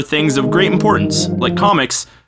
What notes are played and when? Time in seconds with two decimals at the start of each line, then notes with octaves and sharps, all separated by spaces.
0.19 G#3
0.42 D#3
0.66 D#3
0.90 G2
1.14 F3
1.38 F3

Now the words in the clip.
things of great importance, like comics,